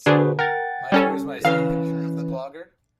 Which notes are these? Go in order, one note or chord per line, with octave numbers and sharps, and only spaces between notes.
D3 D4 F#4 G#4 B4 C5
A#4 F#5 G5 A6
G3 C#4 A4
E3 C#4 B4 F5